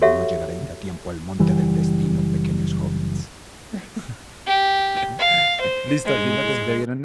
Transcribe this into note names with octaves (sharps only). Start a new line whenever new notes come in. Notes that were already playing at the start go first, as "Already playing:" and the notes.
F#4 G4 A4 C#5 E5 F#5
F#1 E3 G3
G4
F5
C5
G#3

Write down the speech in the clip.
no llegaréis a tiempo al monte del destino, pequeños hobbits. ¿No? Listo, aquí la monte- Si tengo. se vieron